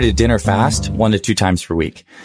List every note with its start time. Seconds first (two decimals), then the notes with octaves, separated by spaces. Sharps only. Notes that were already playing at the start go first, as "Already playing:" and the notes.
0.02 C#2
0.44 G#2 A3
0.73 D2 G2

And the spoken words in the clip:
to dinner fast one to two times per week.